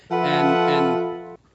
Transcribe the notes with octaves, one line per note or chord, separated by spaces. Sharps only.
F3 F4 A4 B4 E5 F#5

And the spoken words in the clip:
and and